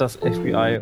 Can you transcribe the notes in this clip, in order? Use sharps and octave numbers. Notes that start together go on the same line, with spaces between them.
F3 A4
G2